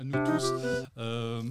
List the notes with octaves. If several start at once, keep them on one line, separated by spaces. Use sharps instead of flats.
C3 D4
D#4
F4 G4
B3 B4